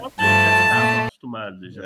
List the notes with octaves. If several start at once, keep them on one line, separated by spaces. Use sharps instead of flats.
G2 F3 A3 A5
A#2 A3